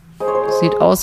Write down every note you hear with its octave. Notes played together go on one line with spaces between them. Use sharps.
G#3 C5
C#5
C5
G#3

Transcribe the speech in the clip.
sieht aus